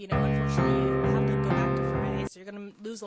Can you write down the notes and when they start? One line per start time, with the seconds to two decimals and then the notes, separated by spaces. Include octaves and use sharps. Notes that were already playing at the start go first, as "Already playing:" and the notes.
0.12 C#2
0.57 C3 F3
1.04 C#2
1.49 C3 F3
1.95 C#2